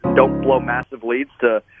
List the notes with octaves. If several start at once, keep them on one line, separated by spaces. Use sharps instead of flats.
C#2 C#3 F3 G#3 C#4
D#4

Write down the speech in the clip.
don't blow massive leads to